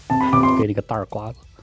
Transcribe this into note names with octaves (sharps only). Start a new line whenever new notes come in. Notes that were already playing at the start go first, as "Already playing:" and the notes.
C3 A5
B5
C3 D6
C6